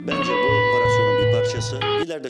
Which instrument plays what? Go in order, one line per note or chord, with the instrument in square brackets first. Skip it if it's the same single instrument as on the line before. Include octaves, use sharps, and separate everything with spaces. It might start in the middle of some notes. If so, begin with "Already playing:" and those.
Already playing: [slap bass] F3 D4
[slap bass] B3 [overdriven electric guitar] C#5
[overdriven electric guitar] C#5
B4
[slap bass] A2
A2
A2
A2
[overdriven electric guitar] G#4